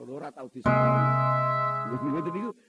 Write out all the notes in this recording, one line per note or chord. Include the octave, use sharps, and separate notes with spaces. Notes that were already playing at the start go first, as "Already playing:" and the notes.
C3 G#3 A#3 E5